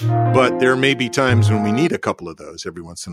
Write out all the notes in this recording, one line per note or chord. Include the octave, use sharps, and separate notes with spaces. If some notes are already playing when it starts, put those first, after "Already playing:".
Already playing: A#2 D#4
F4
C4
F3
G#2 G#3
A#3
G#3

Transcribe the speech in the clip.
but there may be times when we need a couple of those every once in